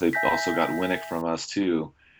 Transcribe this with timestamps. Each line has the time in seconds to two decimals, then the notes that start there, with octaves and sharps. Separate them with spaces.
0.13 E5 G#5 G6 A#6 B6